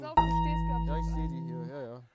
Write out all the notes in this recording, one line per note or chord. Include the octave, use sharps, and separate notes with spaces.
G#1 E3 A#5